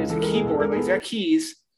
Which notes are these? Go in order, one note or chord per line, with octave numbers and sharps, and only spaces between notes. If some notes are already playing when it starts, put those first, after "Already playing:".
Already playing: C#2
E3 A4
A#4
G#3
G#4
E2 A4
G#3 A#4
G#4
B3 A4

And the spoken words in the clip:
It's a keyboard, like it's got keys,